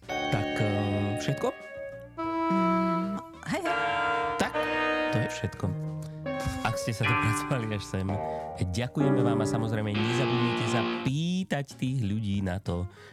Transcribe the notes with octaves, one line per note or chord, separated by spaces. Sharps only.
D2 C#5 D#5 F#5 G5
E4
D3 D#3 A#3 E4 A#4 F5
A#2 A#3 B3 D#4
D#3
C4 C#5
D3 D4 G4 D5 G#5
D#2
C#3 G3 C#4 D4
A#2 F3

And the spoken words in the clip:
Tak uh, všetko? Mm, hej, hej. To je všetko. Ak ste sa dopracovali až sem, ďakujeme vám a samozrejme nezabudnite sa pýtať tých ľudí na to,